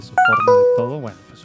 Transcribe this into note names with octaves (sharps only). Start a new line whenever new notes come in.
F#5
F6
D6
D#6
B4